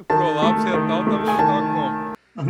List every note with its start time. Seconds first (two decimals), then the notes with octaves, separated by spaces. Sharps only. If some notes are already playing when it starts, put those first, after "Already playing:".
0.10 D#3 A5
0.42 A3
0.74 D#3
1.07 A3
1.28 G#5
1.39 D#3 A5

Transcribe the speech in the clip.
prolapso retal tava, tava como?